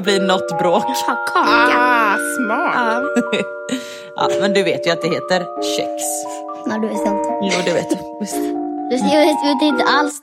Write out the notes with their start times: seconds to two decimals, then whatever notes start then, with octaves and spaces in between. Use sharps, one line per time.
0.05 F4 B4 D5 F6
0.28 D6
0.51 G#5
0.74 A#5
1.09 F6
1.43 D4 F4 A#4 D5 F6
1.60 F#6
1.78 F#6
1.95 F6
2.12 F#6
2.35 F6
2.58 F6
2.81 F#4 A#4 D5 F6
3.04 D6
3.27 B5
4.19 F4 G#4 D5
4.88 D6
5.03 D6
5.11 D#6
5.34 F5
5.56 D#4 G#4 D5 F5
5.79 F5
6.02 F#5
6.26 B5
6.48 D6
6.71 B5
6.94 D#4 A#4 D5 A#5
7.29 F5
8.32 D4 F4 G#4 F5
8.55 F#5
8.78 F#5
9.01 G#5
9.24 A#5
9.47 B5
9.70 D#4 F#4 B4 F6
9.87 F#5